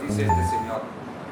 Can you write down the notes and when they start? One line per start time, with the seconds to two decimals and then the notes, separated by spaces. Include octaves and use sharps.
0.09 G#2
0.29 F2 A5